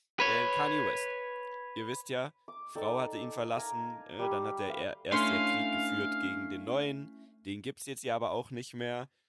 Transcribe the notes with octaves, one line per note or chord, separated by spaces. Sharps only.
B4 C#5
D6
D#4 A4 D5 G5
A#4 F5 G#5
G3 G4
A4 B4 F5 G5
A3 C#4 D4 E4 F5 C6